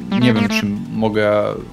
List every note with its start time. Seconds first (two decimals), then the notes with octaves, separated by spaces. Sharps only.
0.12 G3
0.21 A3
0.36 A#3
0.50 A3